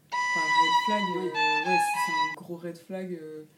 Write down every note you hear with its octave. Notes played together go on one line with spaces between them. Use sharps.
B5
A5
G#5
B5